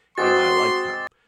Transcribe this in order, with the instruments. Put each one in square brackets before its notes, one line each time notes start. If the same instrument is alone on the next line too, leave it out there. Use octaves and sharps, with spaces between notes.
[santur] G#3 C4 D5 [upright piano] F#4 C5 [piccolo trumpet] C6 [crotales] D6 A6